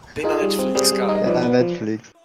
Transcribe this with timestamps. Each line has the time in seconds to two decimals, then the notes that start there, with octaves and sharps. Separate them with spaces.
0.23 D#4 F4 G#4
0.41 G3
0.59 C4
0.75 G3 G#4 C5
0.92 G3
1.08 D#4
1.15 D#5
1.26 F3 B4 D5
1.43 B3
1.60 F3